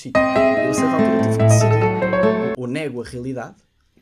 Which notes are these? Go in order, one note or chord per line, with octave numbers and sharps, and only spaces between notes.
C4 D#5
G#4 E5
D#4
C4
A3
A2
A2 E5
D#5
A2 A4
A4
F#3 A4
F#3 C5
C#5
A3 A4